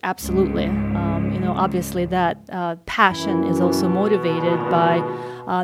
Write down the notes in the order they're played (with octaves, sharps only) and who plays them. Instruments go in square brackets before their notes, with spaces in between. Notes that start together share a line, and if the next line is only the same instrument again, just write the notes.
[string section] C#2 G#2
[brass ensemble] F#2 E3 [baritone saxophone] E4
[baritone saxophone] B2
[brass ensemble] G#1 A#2